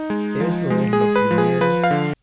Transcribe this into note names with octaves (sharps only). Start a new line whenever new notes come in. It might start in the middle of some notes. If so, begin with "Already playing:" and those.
Already playing: D#4
G#3
F3
G#3
G#4
G#3
B4
F3
G#4
F3 B4
F5
D3